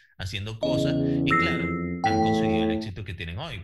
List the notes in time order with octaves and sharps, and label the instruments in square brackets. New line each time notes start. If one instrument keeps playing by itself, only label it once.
[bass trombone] E2 [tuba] C#3 [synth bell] D#5
[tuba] F2 [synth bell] E6 A#6 C7
[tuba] E2 [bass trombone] A2 [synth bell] G5 B6